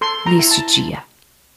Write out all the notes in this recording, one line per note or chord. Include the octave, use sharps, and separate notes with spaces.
A4 C6
A#5
E4
A5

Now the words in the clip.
neste dia.